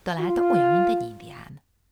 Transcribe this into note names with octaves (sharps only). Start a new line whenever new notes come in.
F4